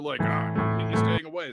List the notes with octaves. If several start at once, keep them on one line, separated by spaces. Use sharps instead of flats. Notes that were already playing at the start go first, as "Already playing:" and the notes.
A2 E3 A3
A2 E3 A3
A2 E3 A3